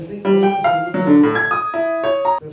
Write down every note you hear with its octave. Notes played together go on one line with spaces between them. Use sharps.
G3
G5
F5
F#3
D3
A2
G#6
D#6
E4
C#5
A#5